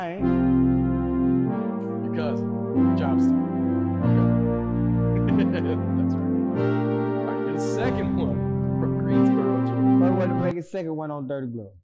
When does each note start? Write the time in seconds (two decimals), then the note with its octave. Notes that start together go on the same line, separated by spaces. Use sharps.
0.18 C2 C3 F3 C4 F4
1.44 A2 G3 A#3
2.72 G2 F3 C4 E4
3.99 A#1 A#2 F3 A#3 D4
5.26 G2 F3 A3 C4
6.53 A#2 A3 D4 G4 A#4
7.81 G1 F2 C3 G3
9.08 A#2 G3 C4 G4
10.35 C3 F3 C4